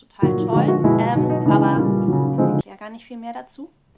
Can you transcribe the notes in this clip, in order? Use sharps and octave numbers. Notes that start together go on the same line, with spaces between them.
A#2 F#3
D3 F3 G#3 F#4
F#4
B2 G#3 E4
B2 F#3 D#4
D#4
C#3 E3 G#3 D4
C#4
A#2 G3
C#3 F#3
D3 F3 G#3 C4